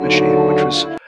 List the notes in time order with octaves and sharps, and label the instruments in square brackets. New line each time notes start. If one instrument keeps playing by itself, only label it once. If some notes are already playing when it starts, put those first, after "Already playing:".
Already playing: [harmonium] D#2 D3 F#3
A#3
D4
F#4
F4
E4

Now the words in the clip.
machine, which was